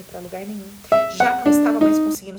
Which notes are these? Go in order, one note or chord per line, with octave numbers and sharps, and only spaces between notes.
E5
F#5
D4
D#4